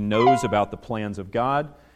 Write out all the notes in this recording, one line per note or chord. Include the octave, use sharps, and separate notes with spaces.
C6
B5
F5